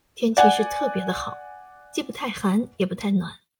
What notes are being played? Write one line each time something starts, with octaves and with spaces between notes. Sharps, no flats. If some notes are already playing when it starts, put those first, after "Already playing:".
D5 F#5 G#5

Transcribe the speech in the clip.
天气是特别的好，既不太寒也不太暖，